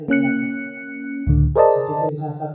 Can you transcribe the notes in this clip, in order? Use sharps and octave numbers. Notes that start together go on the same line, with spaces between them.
A#3 C#4 F#6 C#7
C#2 A2 D3
G#4 A#4 C5 D5 D#5 A5